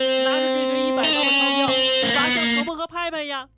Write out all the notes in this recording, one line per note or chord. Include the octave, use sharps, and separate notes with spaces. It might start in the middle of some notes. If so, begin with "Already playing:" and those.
Already playing: C4
D#4
D4
C#4
C4
A#3
B3
A#3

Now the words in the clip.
拿着这堆一百刀的钞票砸向鹏鹏和派派呀！